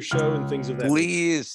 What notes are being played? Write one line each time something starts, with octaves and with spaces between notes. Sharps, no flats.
C#2 F6